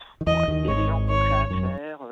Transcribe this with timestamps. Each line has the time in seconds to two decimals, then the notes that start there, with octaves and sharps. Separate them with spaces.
0.21 D#3
0.27 E2 E3 D#5
0.48 D#2 D#3
0.68 G#1 G#2 C#5
1.09 C#5
1.51 F#2